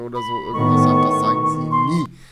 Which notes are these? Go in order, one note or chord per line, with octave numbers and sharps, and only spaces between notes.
B5
A2 D#3 B3 C#6
D#3
C6